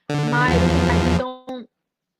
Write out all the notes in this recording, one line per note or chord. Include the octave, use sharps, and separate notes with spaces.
D3
E2 F3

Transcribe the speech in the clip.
Mas, assim, Nath, então